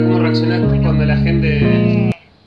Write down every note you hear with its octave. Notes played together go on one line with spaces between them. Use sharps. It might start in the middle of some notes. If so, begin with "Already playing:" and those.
Already playing: A#2 A#3 D#4 A#4
C#2 C#3 G#3
A#2 F3 G#3